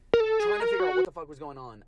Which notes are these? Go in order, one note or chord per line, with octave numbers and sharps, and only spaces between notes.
A#4
A4
G#4
A#4
F#4